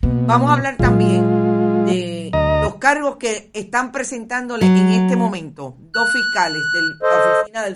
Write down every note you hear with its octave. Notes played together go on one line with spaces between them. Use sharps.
B2 A#3
A#2 F#3 G#3 F4
D2 D#5 A#5
F#3
F#6
A4 C5 D#5